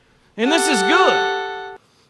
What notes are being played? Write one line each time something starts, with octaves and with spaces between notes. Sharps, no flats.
G4 A4 F#5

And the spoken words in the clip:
And this is good.